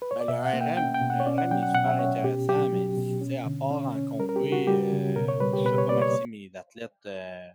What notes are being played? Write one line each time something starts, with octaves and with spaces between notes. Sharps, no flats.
B4
C#5
D5
B2 E5
F#5
A#3
G5
C#4 G5
G5
B2
F#5
C#5
C#4 D5
F#5
F#3 G5
F#5
B2 F#5
E5
C#4 C#5
B2 G4
F#3 G4
F#3
B2
C#4
D3
C#4
C#4
G3 A#4
A#4
G4
C#3
F#4
G3 G4
C#3
B2 A#4
C#5
G3 B4
G4
B2 B4
C#5
A#3 D5
C#5